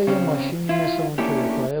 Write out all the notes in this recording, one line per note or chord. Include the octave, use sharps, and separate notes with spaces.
C#3 C4 C#4
E4 F4
A3 A#3 C#4 D4 E4 G4